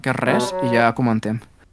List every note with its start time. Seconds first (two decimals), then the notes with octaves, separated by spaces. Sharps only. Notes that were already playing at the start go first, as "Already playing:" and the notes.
0.24 B2 G3
0.41 G3
0.48 F#3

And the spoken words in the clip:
que és res, i ja comentem.